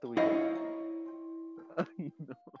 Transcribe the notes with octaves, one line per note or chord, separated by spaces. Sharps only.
E4 C5 C#5 D#5 F5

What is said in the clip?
tuya. Ay, no.